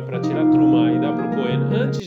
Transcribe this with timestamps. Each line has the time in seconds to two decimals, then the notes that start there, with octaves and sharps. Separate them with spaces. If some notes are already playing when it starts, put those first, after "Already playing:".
Already playing: C3 A#4
0.13 F3 G4
0.23 D#4
0.32 A#3 F4
0.53 C3
0.72 F3
0.91 A#3 A#4
1.05 G4
1.12 A#3
1.18 G#4
1.31 G#3 A#4
1.50 C#3
1.70 G#3 A#4